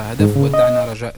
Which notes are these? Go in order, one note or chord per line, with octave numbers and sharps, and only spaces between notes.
G#2
C#3
D#5